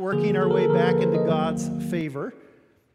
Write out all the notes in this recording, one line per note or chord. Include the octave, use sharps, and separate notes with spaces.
D3 F3 A#3 G#4
A4
A#4
A4
D3 F3 A#3 A#4
B4
C5
D#5
D#3 F#3 A#3